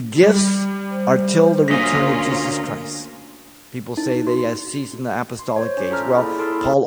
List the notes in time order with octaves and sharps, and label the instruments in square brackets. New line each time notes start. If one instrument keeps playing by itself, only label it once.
[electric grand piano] G3
[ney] C5
[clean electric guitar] D2 D#5 [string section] A#3 C#4 F4 [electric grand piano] A#6 B6
[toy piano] D#4
F#4
[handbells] C6
C5 C#5
C#4
F4 A4 D5 A5 A#5 F6
A#3 E4 G#4 B5
E4 A4 A5 C6 D#6 F6